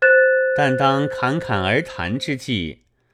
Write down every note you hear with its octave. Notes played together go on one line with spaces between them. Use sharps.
C5 F#6 A6 E7